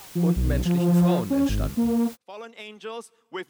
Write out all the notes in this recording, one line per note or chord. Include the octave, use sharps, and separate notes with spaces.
F3
B1
F3
C#4
G#1
A#3